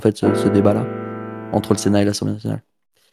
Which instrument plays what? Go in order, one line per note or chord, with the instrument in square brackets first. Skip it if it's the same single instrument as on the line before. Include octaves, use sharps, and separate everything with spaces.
[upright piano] A2 G3 B3 F4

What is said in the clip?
fait ce, ce débat-là entre le Sénat et l'Assemblée nationale.